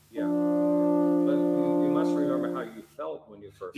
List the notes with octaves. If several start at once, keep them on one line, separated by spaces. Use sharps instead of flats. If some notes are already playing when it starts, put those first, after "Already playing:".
F3 D4